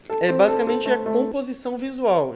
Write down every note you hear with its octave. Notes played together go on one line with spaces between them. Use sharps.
A4
C4
A4
A4
A3
A3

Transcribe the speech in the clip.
é basicamente a composição visual.